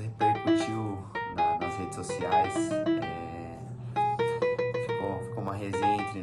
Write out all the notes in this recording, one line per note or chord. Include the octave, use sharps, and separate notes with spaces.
G#4
G4
E4
G4
A#4
G#4
G4
B4
A#4
G#4
G4
E4
D#4
E4
G4
G#4
A#4
B4
B4
B4
A#4
A#4
G#4
G4